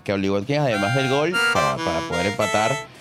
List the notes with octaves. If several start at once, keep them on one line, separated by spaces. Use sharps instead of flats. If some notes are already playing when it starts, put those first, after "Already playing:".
F5 G5
A#3 B3 F6
G4 C5 D5
E3
A#4 F5
A4 E5